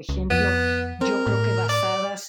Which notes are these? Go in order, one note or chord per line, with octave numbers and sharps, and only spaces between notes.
C#2
F2 B3
C4 A#4
A2
D5